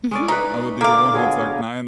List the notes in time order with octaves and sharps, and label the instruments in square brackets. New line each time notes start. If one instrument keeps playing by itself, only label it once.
[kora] G#3 C#4 D5
[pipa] D#4 [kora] E4 B4
[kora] D3 D5 [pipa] A#3 F5 [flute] D6
[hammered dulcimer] B2 F#3 F4 [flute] G#4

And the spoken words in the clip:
mhm. aber die Gewohnheit sagt Nein